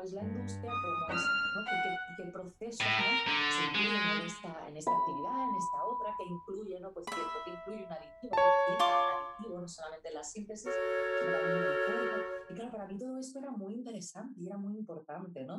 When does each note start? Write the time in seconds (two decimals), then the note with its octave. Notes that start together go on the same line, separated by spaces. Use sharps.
0.17 G2
0.70 D#6
1.09 F6
1.65 F#5
2.81 A2
2.99 A#4
3.28 D3
3.75 G#3
4.87 B5
7.07 E5 B5
8.33 C#5 A5
8.79 F4 C6 D6
10.67 F#4 A4 A#4 C#5